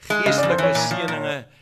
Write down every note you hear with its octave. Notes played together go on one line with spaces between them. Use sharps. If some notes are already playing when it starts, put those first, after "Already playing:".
G#3
C#3 D#5
D5
F2
C5
E3 C#5
A#2
F3
A#2